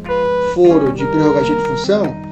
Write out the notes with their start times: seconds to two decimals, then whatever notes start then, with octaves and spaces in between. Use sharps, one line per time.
0.09 B4
0.70 C#4
1.00 A#4